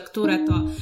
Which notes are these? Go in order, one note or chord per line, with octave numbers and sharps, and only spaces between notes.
D#4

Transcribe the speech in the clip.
które to